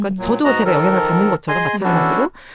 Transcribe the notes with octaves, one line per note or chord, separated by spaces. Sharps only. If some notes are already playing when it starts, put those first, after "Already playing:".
A#2 F#3
G#2 B3 F#4 D#5 A#5
D#3 F3 A4 A#4
G#4 D#5 G#5 C6
B3 C#4 D4 E4 F#4 A4